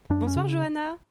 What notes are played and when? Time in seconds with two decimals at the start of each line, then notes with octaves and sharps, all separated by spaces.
0.10 F#2 D4
0.27 C#4
0.36 C#3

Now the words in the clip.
Bonsoir Johanna.